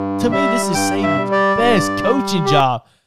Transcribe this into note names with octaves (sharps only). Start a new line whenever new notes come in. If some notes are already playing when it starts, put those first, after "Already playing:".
Already playing: G2
G3 E5
G2 G5
E5
G3
D5
G2
G3
G4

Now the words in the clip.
To me, this is Saban's best coaching job.